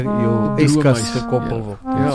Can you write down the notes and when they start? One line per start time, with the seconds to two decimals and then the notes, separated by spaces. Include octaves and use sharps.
0.03 G#3
0.93 A#3
1.83 C4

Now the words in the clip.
jou yskas gekoppel ja. word en ja.